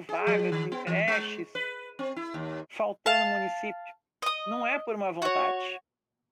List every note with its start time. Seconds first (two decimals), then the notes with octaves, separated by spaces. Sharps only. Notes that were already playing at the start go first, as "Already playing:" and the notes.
0.09 G#4
0.27 F3
0.52 D#3
0.72 B3
0.87 E3
1.08 G#3
1.55 B4
1.99 C4
2.16 E4
2.34 D#2
3.06 F5 A5
4.22 D#5 D#6
5.22 F#4 C#5